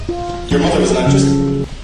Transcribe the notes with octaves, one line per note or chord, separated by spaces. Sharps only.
F4
F3
F#3
A4
C#3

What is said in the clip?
your mother was an actress,